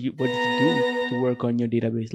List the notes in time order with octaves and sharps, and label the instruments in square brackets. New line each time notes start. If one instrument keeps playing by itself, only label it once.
[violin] B3 A#5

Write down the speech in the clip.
you what did you do to work on your database?